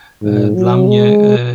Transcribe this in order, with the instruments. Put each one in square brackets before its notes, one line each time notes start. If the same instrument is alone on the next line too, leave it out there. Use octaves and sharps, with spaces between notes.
[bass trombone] G#2
F#3
G#3